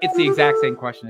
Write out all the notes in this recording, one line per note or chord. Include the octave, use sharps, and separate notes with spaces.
F#5
F4
G4
A4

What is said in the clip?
it's the exact same question.